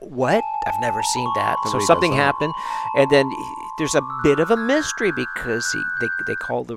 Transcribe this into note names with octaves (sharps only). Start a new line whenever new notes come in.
G#5
A5
G#5
A5
A5
A#5
B5
C#6
C6
B5
B5
C6
B5
C6
B5
C6
A#5
A5
A5
A5
B5
C6
C#6
D6
E6
F#6
F6
F#6
F#6 G#6
G6
G6
F#6
G6
F#6
G6
G6
F#6
F#6
G6
G6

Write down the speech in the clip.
What? I've never seen that. Nobody so something happened, and then he- there's a bit of a mystery because he, they they call the